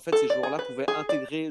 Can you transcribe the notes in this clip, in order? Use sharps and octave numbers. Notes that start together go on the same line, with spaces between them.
A4
D5
G#4
B4
G#4
D5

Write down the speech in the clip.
fait, ces joueurs-là pouvaient intégrer